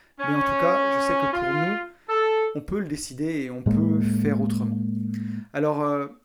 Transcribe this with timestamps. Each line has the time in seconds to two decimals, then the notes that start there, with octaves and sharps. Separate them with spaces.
0.20 C#4
1.33 F4
2.09 A4
3.66 A2 G#3 A#3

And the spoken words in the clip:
mais en tout cas, je sais que pour nous, on peut le décider et on peut faire autrement. Alors, euh,